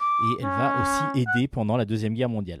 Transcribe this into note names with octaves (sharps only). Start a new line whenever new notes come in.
D6
C#4
F#5